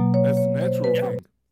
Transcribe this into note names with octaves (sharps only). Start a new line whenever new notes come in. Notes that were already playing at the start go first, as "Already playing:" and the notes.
Already playing: B2 F#3 A#3
C#5
C#5
C5
B4